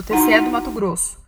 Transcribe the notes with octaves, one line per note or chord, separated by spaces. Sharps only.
D#4 E4 F#4 F#5 A#5